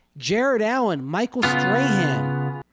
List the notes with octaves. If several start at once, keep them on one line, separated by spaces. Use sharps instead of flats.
C#3 B3 F4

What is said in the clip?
Jared Allen, Michael Strahan,